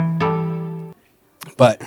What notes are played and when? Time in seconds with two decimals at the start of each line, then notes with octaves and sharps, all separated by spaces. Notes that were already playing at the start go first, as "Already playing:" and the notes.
Already playing: E3
0.20 G3 A4